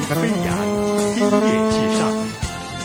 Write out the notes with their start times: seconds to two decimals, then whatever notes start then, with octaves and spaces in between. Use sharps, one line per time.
0.10 D3
0.14 E3
0.29 G#3
0.35 F3
0.56 G#3
1.20 G#3
1.31 G#3
1.41 A3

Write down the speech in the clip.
飞扬，音乐至上。